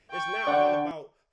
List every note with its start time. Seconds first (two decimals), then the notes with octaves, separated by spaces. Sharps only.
0.10 G5 C#6
0.47 D3 D5 F#5